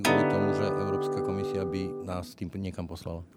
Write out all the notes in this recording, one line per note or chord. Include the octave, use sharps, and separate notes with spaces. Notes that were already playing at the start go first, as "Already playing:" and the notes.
D3 B3 D#4 E4 G4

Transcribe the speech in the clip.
kvôli tomu, že Európska komisia by nás tým niekam poslala.